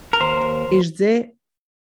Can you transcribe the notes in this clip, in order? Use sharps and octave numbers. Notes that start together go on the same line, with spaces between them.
A#4
D#2 C5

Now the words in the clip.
et je disais